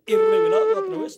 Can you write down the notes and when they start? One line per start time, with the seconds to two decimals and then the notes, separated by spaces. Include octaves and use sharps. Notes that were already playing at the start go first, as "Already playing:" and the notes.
0.09 A4
0.75 G4
0.85 F#4
0.95 D#4